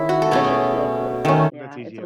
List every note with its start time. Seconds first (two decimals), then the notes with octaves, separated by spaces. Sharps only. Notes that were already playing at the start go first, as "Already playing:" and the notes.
Already playing: D#3 C#4 E4 G#4
0.09 F#4
0.22 A4
0.31 B2 A3 C#4 G#4
1.25 D#3 A3 C#4